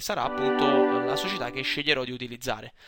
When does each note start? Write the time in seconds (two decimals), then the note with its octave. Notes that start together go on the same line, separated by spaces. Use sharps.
0.24 B3 D4 G4 B4 D5